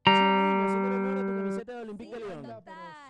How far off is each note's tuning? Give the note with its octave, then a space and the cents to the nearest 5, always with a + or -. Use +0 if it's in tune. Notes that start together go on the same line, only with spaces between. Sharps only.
G3 -10 A#5 +0